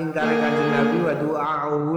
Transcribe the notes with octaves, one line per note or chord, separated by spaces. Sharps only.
D3 A#3 G#4